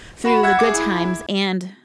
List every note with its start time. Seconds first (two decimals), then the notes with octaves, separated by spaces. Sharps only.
0.25 F#4 B5 E7
0.43 E5 F#5 G#6
0.59 G#4 D6
0.74 E4